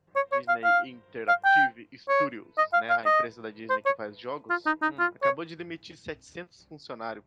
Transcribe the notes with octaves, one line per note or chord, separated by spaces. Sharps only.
C#5
C#5
F5
F5
F5
G5
C#5
D#5
F5
F5
D#5
C5
C#5
F4
D#4
D#4
F4
C#5